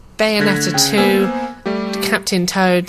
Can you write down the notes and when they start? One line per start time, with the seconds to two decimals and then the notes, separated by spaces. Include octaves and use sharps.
0.40 D3 A3 F#6 G#6 A#6 B6
0.74 C#3 G5
0.98 A#3 B3 C5 G#5 E6
1.66 G3 A3 G4